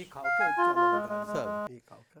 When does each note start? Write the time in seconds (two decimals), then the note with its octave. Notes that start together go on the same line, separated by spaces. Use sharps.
0.24 F5
0.40 G#5
0.58 F4
0.75 F4
0.93 G#3
1.09 G#3
1.27 G#3
1.43 G#3